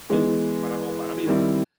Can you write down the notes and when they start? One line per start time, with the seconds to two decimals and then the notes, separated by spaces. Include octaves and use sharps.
0.10 E3 G#3 B3
1.27 D#3 G3 C4 E4